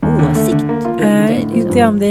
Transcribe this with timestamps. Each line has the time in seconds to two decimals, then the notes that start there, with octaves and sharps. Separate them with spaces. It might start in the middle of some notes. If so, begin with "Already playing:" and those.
0.02 D#2
0.19 D3
0.35 A3
0.52 D3
0.69 A#3
0.85 F4
1.02 D#4
1.19 D3
1.36 A2
1.52 F3
1.70 G2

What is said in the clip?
åsikt runt Nej, dig. Liksom. inte om dig